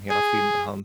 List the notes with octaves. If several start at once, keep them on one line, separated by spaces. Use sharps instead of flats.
G#4